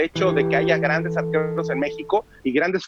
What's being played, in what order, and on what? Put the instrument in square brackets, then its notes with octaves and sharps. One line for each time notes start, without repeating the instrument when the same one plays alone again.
[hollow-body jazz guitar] E3 [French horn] G4
[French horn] A4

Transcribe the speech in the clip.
hecho de que haya grandes arqueros en México y grandes